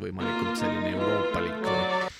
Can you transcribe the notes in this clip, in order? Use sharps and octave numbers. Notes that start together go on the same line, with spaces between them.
A#3 F4
D#4
E3 F4
A3
F#3 D5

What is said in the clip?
võimalikult selline euroopalik või